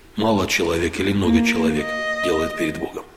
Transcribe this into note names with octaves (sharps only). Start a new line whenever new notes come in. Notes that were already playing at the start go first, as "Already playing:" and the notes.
A#3
D#5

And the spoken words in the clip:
Мало человек или много человек делает перед Богом.